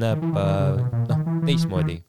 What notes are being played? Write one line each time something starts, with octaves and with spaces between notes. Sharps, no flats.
D#3
E3
D#3
D#3
C#3
B2
A#2
D#3
E3
E3
D#3